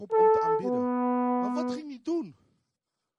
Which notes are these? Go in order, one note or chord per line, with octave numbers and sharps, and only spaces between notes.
A4
B3